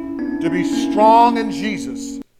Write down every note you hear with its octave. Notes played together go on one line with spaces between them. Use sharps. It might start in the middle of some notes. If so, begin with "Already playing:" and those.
Already playing: C#4 E4
B3 D4
C#4 E4
A#3 C#4
A#3 C#4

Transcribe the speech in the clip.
to be strong in Jesus,